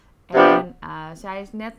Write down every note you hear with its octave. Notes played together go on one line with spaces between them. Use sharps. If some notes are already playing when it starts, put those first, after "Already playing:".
C3 F3 B3 D4 G4